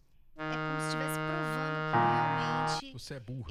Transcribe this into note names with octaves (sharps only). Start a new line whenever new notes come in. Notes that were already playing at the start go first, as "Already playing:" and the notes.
D#3
A#2